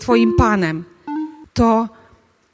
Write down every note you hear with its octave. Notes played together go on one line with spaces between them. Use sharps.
F4
D4
D#4